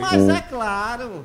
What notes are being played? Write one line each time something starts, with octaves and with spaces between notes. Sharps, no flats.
G2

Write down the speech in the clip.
Mas é claro.